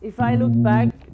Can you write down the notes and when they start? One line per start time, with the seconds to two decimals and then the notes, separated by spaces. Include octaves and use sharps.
0.20 A#2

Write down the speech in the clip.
If I look back,